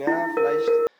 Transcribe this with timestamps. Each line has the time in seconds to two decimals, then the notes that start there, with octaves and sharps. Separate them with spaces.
0.07 E4
0.37 A#4
0.68 A#4